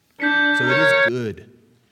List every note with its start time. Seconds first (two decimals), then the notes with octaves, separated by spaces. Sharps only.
0.20 D4 G6 B6 C#7
0.64 A#4 C#5